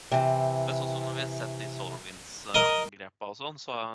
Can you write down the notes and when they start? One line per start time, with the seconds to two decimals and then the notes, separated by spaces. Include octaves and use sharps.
0.12 C3 E3
2.54 A#4 D#5